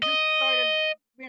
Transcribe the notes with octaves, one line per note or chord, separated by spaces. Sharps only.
D#5